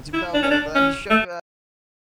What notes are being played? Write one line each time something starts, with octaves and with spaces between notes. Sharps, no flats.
E4
D4
C#4
D4
C#4
A3